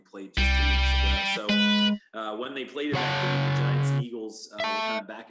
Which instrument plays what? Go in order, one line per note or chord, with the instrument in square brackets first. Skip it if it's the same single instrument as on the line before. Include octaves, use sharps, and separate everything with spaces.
[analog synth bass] C2 [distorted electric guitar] G3
[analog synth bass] G#3 [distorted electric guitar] B4
[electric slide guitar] C#3 C#5 F#5 A5
E5 A5